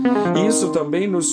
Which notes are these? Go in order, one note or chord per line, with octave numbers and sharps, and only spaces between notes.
B3
G#3
F3
D#3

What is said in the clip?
Isso também nos